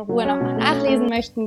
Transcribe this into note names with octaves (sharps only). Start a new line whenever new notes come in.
F#3
C#4
B2
A3
C#4
A3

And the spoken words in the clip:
Ruhe nochmal nachlesen möchten,